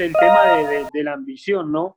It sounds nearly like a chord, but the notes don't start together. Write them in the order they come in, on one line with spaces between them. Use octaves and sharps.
D#5 F5 A#5